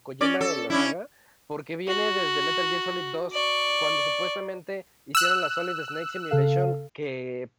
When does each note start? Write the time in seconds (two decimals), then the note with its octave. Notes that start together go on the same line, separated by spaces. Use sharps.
0.21 C#4 D5
0.41 A4
0.70 C#4 D4 E4
1.87 F#4
3.32 D5 C#6
5.15 E6 F#6
6.31 C#3 A4 F5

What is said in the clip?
Kojima en la saga, porque viene desde Metal Gear Solid 2, cuando supuestamente hicieron la Solid Snake Simulation, que